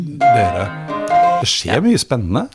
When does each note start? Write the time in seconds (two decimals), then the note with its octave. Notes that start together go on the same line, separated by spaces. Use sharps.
0.20 A#2 F5
0.43 G#3 C4
0.65 D#3
0.88 G#3 D4
1.10 F3 F5
1.23 C5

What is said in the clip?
dere. Det skjer mye spennende.